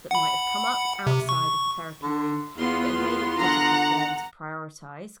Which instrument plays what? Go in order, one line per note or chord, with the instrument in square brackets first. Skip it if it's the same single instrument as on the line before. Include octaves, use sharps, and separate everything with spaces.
[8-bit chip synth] F#5 B5
C3
C#6
[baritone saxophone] D3
[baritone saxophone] E2 [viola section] B3 F4 C6
[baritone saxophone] D3 [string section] F#5 A#5